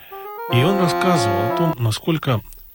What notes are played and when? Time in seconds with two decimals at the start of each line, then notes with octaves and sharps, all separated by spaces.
0.11 G4
0.24 G#4
0.37 A#4
0.50 F3 C4 C5
1.16 C#4 C#5
1.50 E4 E5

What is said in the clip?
И он рассказывал о том, насколько